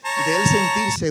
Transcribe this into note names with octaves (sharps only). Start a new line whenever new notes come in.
C#5 A5 A#5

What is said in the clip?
de él sentirse